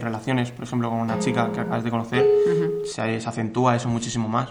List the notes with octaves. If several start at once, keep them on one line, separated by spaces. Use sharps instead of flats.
F3 G3 G#3 A#3 B4
G#4 A4 E5 F#5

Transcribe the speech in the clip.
relaciones, por ejemplo, con una chica que acabas de conocer, se, se acentúa eso muchísimo más.